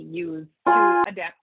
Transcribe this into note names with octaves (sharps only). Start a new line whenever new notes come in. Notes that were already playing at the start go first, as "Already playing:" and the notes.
F4 G#5 C6